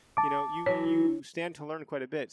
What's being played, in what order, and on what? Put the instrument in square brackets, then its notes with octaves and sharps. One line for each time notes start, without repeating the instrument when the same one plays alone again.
[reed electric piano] A5 D6
[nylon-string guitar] E3 F#3 [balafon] C#5